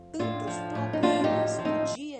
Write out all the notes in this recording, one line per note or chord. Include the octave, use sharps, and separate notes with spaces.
A2 D4 F4
F3
A2
D#4
F3 D4 F4
D#4 G4
A2
F3
C4 D#4